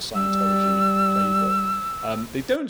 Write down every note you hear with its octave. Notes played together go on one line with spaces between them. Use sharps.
G3 E6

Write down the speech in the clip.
Scientology playbook. Um, they don't